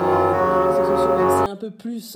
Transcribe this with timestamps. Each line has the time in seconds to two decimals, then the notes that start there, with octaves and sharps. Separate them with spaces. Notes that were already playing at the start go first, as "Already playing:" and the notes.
Already playing: F#2 D#3 F#3
0.11 F4
0.32 D#2 C#3 F#3 F#4
0.74 D#2 C#3 F#3
1.17 F#2 C#3 F#3 F#4